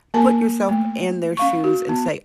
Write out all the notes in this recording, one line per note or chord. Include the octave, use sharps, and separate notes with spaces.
A#3 A#4 G#5 A5
A3
C#4 F5 C#6
F#4
B3